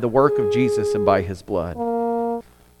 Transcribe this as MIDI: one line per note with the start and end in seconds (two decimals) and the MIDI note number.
0.18 1.29 68
1.77 2.36 58